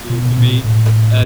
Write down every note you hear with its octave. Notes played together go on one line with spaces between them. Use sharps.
B2
A#2
A2